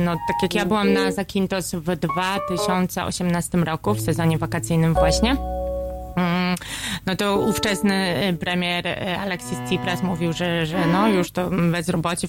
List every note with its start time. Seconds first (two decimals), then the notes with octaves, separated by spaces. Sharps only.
0.14 G#5 A#5
0.50 F3
0.83 C#4 A#4
2.09 C#6
2.36 D5
2.58 G#3
3.87 A2
4.95 B1 C#5 F#5
7.36 D4 A4
9.40 B2 B3
10.72 C#4 D4 E4